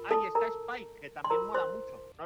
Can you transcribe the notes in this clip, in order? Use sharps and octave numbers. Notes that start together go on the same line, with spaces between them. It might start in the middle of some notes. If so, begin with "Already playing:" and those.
Already playing: F4 A#4
A4 A5
A#4 A#5
C6
F4 A4 A#4 C5 A#5
C5 C6